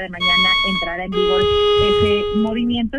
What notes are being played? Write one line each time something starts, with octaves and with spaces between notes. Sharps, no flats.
C#6
G#4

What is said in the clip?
de mañana entrará en vigor ese movimiento